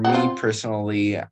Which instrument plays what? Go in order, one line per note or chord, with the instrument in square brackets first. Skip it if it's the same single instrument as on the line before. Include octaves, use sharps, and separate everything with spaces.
[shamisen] F#4
C4
F4